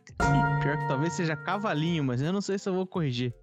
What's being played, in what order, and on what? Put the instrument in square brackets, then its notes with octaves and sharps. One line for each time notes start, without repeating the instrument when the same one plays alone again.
[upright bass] D3 C#4 [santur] A#4 F5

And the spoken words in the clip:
cara. Pior que talvez seja Cavalinho, mas eu não sei se eu vou corrigir.